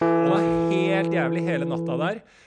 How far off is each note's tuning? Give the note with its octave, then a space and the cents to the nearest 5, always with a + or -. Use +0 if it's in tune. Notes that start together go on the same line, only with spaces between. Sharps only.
E3 +25 A4 +0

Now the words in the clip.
Det var helt jævlig hele natta der.